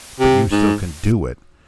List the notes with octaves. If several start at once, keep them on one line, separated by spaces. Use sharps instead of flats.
C3
G#2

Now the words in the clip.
but you still can do it